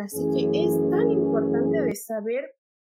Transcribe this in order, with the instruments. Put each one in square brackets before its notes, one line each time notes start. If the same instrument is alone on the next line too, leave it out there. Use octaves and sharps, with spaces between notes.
[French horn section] F#2 E3 A3 C#4 G#4